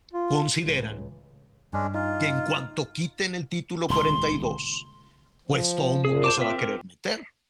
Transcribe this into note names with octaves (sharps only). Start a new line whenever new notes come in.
F4
C#2 A2 E3
G2 G#3 C#4 D4
D#4 F4
D#1 C#2 C6
F3
F#2 A#2 G#4
C5 A5 D6
C4 F4 E5
A#4